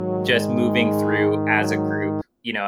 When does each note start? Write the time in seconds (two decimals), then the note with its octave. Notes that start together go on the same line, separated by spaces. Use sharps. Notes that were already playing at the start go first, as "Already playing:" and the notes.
Already playing: G#2 D#3 F#3
0.32 G#3
1.55 F#3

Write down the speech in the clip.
just moving through as a group, you know.